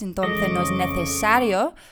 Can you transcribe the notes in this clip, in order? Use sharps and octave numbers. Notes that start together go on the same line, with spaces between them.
F2 C#3 E3 G#3 A4 D#5 C#6 D6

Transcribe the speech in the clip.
entonces no es necesario